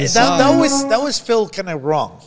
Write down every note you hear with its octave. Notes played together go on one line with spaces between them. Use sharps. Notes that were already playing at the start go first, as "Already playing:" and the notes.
C#4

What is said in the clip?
the That, that was that was feel kind of wrong.